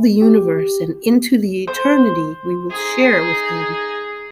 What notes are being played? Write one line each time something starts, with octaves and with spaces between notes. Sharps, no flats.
G4
C5
D#4 G#4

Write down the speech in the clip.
the universe and into the eternity we will share with him.